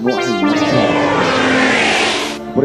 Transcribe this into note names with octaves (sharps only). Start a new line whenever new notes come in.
G4
F4
D4
D#4
D4
C4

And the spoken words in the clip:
no hay maravillas. Por